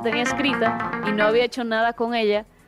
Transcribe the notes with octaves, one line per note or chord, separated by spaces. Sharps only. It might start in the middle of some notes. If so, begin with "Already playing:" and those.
Already playing: A#2
F3 D4
C4
A#2
C4
F3 A#3
A#2 A3
F3 A3
A#3
F3 C4
F3 D4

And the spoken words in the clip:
tenía escrita y no había hecho nada con ella,